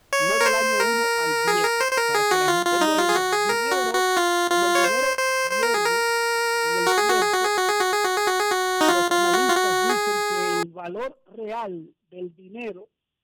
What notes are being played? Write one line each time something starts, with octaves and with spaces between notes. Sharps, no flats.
C#5
A#4
C5
A#4
G#4
A#4
C5
C5
A#4
G#4
F#4
F4
F4
D#4
F4
G#4
F#4
G#4
A#4
F#4
F#4
F4
F4
C#5
C5
C5
C5
A#4
G#4
A#4
F#4
G#4
F#4
G#4
F#4
G#4
F#4
G#4
F#4
G#4
F#4
G#4
F#4
G#4
F#4
D#4
F4
F4
F#4
F4
F#4
G#4